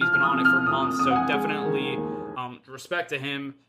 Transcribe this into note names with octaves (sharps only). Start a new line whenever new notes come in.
F3 F6
F6
D#6
C3
F6
F2 D#6
D#6
F2 D#6
F#5
G#5
G#3
D#3
D#2